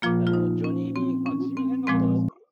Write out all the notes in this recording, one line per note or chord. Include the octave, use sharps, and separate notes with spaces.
A#2 F3 A#3 F4
F4
D#4
C#4
C4
C#4
C4
A#2 F3 G#3 C4